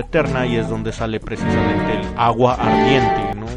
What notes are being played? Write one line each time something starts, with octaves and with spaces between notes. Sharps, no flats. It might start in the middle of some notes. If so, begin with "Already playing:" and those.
C3 E3 A3
F#2 D3 F#3 A#3 D#4
D#3 F#3 A3 D4 G4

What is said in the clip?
eterna, y es donde sale precisamente el agua ardiente, ¿no?